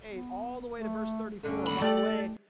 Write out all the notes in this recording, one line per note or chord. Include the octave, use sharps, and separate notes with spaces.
B3
A3
G2 D3 A3 C#4
D#2 B5
A3 E4 G4 A4 D5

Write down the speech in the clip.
8 all the way to verse 34, by the way,